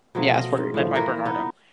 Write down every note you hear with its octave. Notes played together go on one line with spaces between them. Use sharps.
B2 F3 F#3 A3
D#5 F5
G#2
A2 F3
E3 F3 A#3 A#4
B3 D#4